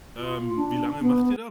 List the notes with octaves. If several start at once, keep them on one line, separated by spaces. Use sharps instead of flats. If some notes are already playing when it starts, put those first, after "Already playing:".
F4
D4
B3